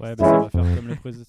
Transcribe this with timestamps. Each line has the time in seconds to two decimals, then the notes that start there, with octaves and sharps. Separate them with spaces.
0.20 F#2 E3 G#3 C#4 E4
0.54 F2